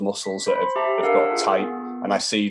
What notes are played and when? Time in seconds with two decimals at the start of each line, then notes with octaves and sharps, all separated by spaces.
0.24 B6
0.46 C5 B5 C6
0.76 G4 E5 A5 A#5
1.03 D4 A4 A#4 F5 F#5
1.31 F4 G#4
1.59 B3